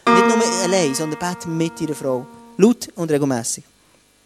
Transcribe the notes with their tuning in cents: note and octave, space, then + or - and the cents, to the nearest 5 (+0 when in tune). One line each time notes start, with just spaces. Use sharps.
A#3 +0 D6 +35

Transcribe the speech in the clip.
Nicht nur allein, sondern bet mit ihrer Frau. Laut und regelmäßig.